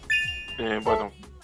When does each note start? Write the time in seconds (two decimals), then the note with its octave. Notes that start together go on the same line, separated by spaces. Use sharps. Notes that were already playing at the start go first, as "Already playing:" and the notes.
0.10 A6 D#7 F7
0.28 F7
0.86 A4 E5 A5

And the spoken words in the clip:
Eh, bueno,